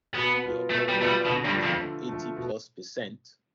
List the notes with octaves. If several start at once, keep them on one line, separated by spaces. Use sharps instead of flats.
B2 B3
B3 F4
B2 A3
G3
A3 B3 F4
G3
B2 D3
G2
F3 A3
F2
D3
F3 A3
B2